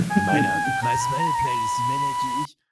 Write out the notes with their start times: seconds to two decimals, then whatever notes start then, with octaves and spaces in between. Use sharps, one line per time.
0.11 G#5
0.29 G5
0.38 G#5
0.65 G5
0.83 A#5
1.01 B5
1.19 A#5
1.27 B5
1.35 A#5
1.47 B5